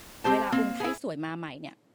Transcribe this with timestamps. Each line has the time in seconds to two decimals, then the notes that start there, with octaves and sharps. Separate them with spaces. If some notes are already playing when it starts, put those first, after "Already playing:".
0.24 C4 G4 C5 A5
0.52 A#3 C4
0.80 E4 G#4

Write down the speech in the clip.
เวลาองค์ไทสวยมาใหม่เนี่ย